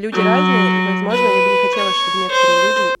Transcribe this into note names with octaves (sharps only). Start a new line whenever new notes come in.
F#3
B4
C#5
C5